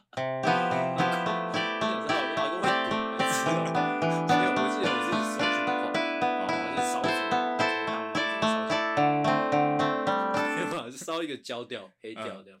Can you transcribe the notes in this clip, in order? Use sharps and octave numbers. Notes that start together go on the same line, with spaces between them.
C3
F3 B3 E4 G4
C3
F3 B3 E4 G4
A3
E4 G4 D5
A3
E4 G4 D5
A3
C4 G4 D5
A3
C4 G4 D5
E3
B3 D4
E3
B3 D4
A3
D4 F4 B4 D5
A3
D4 F4 B4 D5
B3
E4 B4
B3
E4 B4
B3
E4 A4 C5
B3
E4 A4 C5
A3
E4 A4 D5
A3
E4 A4 D5
D3
A3 C4
D3
A3 C4
G3
D4 A4